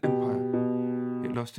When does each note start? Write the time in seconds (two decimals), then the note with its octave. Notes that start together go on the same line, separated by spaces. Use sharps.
0.03 B2 G4
0.53 B2